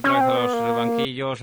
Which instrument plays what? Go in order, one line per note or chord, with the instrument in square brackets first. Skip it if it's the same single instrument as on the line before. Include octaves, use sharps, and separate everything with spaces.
[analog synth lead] C#4
C4
B3
A#3